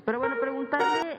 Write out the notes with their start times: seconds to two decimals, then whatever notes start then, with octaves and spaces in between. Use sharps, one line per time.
0.23 A#4
0.79 F#4 A#4 F#5 A#5